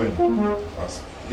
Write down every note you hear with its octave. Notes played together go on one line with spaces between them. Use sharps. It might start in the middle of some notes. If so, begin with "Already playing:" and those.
F4
A#3
G#3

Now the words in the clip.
and, I,